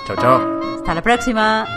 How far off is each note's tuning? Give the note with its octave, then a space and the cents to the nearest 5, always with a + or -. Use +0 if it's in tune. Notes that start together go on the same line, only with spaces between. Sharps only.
C#4 +30 E4 +0 D#5 +0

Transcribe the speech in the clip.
Chao, chao. Hasta la próxima.